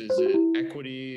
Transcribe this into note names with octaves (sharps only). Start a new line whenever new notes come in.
C5
F#4
G4
E4